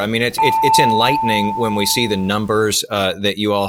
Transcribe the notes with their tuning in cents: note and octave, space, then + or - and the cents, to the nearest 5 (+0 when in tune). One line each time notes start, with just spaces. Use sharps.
A5 +15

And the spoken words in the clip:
I mean, it's it, it's enlightening when we see the numbers uh, that you all